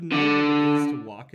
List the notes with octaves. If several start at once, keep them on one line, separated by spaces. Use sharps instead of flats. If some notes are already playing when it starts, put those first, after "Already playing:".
D3 D4